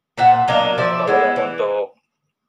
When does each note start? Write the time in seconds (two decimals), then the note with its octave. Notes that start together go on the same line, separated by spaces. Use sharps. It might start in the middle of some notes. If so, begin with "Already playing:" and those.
0.18 A#2 E5 F#5
0.48 F#3 A#3 D4 D#5 F5
0.78 F3 D5 E5
1.07 G#3 B3 E4
1.36 E3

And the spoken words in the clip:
kalau yang untuk